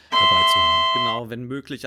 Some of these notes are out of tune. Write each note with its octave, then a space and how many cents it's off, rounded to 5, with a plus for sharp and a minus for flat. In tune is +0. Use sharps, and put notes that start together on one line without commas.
E5 +0 C6 -10